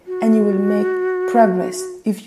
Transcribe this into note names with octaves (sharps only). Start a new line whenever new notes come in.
F#4